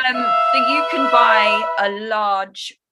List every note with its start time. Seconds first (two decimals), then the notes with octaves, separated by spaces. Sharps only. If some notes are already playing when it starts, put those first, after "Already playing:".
0.15 E5 F5
0.73 B4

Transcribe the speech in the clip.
Um, so you can buy a large